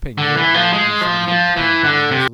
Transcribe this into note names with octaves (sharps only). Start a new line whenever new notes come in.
D3
E3
F3
G#3
F3
F3
E3
D3
C3